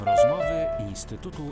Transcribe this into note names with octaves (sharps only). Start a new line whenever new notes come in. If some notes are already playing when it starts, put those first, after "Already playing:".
F5
D5
D5
E5